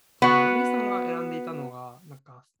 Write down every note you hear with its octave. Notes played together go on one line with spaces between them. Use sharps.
B3 F#4